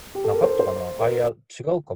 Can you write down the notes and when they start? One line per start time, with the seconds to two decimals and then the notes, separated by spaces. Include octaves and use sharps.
0.15 G4
0.24 A4
0.33 A#4
0.43 C5
0.51 A#4
0.59 C5
0.99 A#4